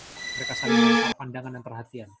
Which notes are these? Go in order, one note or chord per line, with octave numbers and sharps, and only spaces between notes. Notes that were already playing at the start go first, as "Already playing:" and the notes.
B6
A#3 A4 G#5 A5 D6 G#6